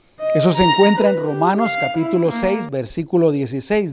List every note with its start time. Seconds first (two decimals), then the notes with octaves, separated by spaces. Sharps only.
0.19 D#5
0.54 A#5
0.98 B4
1.28 G4
1.61 F5
1.98 E4
2.28 A#3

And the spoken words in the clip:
Eso se encuentra en Romanos capítulo 6, versículo 16.